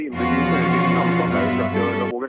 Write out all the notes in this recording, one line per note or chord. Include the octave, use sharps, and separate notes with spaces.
E2 B2 F3 C#4 F4 F#4
G2 F#3 B3 F4 F#4 E5
G3 C#4 A4